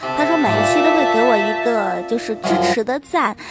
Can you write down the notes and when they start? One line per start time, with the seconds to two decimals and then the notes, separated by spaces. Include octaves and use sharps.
0.03 C3 E5 A5
0.54 A#2
2.44 C2 F#2 F3